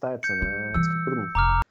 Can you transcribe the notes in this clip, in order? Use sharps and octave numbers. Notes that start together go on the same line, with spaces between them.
G6 C#7
G3
E3 G3 E6
F1 A#5 D6 F6